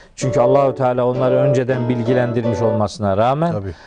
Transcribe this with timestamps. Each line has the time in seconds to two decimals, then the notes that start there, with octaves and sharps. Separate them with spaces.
0.21 F#2 D3 C#5 D5
1.14 D3 F3 G3 E4
1.70 A#3 D#4 E4 G#4 A4
2.06 F#2 G#3 D4 E4 F#4 E5
2.43 B2 B4 C#5 D5 A5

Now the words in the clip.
Çünkü Allahü Teala onları önceden bilgilendirmiş olmasına rağmen Tabii.